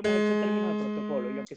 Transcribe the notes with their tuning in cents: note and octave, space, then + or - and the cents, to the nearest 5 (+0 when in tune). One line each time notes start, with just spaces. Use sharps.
G#3 +20